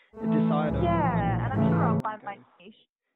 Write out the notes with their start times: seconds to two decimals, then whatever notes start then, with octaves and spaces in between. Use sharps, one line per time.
0.18 E3 A3
0.71 C#2 A2 E3 F3
1.09 A#1
1.54 G#2 C#3 E3 A3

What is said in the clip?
decide on. yeah, on and I'm sure I'll find my niche.